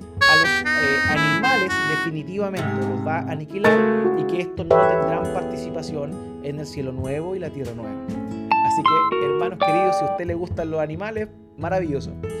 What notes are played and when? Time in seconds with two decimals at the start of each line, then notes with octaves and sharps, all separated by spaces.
0.21 C#5
0.44 G4
0.66 D#4
1.16 E4
1.43 C5
1.69 F#4
2.57 G#2 C3
3.64 C#3 G#3 A3 A#4 A6
4.04 F#4
4.70 G4 A4 B4 C#5 E5
8.52 A5
8.86 C6 E6
9.12 F#4 A#4
9.62 D5 G5